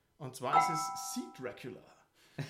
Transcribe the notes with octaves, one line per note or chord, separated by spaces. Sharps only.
F#5 G5 B5 E6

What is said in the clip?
Und zwar ist es Sea Dracula.